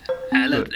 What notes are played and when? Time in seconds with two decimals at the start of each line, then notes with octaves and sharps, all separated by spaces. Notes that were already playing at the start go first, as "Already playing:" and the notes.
0.09 C5
0.32 C4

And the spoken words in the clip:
على طيب.